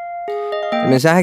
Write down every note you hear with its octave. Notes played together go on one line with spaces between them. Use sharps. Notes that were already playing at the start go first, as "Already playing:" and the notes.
Already playing: F5
G#4
D#5
F5
A#3 D#5 G5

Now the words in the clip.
El mensaje